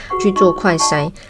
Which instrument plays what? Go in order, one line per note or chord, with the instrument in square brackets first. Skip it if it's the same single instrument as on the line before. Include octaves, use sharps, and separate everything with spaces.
[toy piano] F#4 G#4 B4 F#5 C#6
D#4 D#5 C6 C#6
D5 D#5 F#5 A5 A#5 C#6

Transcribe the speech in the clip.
去做快筛